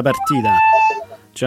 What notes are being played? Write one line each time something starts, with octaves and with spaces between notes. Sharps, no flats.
C6
G5
E6
G#5
A5